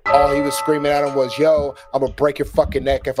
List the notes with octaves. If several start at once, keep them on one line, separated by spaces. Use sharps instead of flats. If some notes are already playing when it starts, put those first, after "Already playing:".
C#5 A5 D#6 E6 B6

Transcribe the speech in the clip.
All he was screaming at him was, Yo, I'm gonna break your fucking neck if